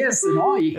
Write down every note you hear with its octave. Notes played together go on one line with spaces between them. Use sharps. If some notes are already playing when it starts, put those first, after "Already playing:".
G4